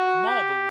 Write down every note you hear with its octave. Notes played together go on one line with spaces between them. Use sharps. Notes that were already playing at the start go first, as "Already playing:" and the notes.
Already playing: F#4
G4